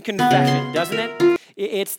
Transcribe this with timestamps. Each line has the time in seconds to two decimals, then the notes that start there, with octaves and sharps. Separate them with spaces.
0.19 B3
0.31 C#3
0.47 C6
0.76 E5
0.92 A#4
1.20 F4